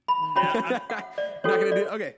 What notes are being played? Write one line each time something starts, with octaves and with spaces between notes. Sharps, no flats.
B5
C#4 F#4 C#5 B5
F#5
D5
C#4 F#4 A4 C#5
D5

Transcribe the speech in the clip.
I, Not to do okay.